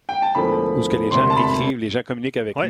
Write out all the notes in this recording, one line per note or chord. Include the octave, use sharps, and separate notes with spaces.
G5
A5
E1 E2 D3 F3 A3 B5
E1 D2 C3 C6
A5
B5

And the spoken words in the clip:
où ce que les gens écrivent, les gens communiquent avec Ouais.